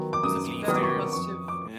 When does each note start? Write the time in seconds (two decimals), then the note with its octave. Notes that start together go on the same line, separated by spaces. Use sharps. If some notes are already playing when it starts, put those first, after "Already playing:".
Already playing: D#3 F#3 B3
0.13 D6
0.23 F#2 D#6
0.68 D#3 F#3 B3 D#6
0.75 D6
0.83 C#6
0.90 D6
1.13 F2 C#6
1.48 D6